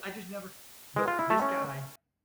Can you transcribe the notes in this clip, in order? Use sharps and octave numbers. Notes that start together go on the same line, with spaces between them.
G#3
F4
E4
A3
C#4